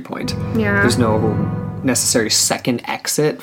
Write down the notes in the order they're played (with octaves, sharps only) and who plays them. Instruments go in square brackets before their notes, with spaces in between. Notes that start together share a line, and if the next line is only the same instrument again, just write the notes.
[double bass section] G1 F2 A2 D#3 G3 B3